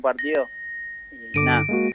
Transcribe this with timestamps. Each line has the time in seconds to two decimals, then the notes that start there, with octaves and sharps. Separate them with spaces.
0.19 A#6
1.34 G2 D3 D6 D7 D#7
1.69 G#3 A#3 F#4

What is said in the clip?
partido. Y nada,